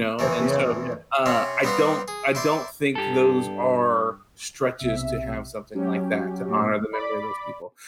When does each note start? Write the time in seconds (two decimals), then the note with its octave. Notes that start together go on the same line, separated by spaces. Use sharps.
0.19 A#1 F2 E3 A3
1.26 C3 C4 C#4
1.64 G3 B3 C4 D#4 F4
2.08 G#4
2.35 E4 C5 D5
2.95 G2 G4 A4
4.79 B1 C3 E5
5.74 F#3 C#4 G4
6.92 D5 B5 D6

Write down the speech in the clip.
know, Yes, and yeah, so yeah. uh, I don't I don't think those are stretches to have something like that to Mhm. honor the memory of those people.